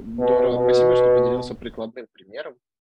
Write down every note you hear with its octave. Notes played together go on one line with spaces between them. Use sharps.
B2
B2